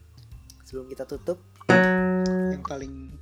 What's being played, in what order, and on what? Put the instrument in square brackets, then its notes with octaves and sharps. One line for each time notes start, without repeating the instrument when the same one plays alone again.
[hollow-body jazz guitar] F#3